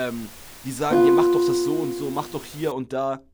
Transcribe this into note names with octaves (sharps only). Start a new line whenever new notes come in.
B3 F4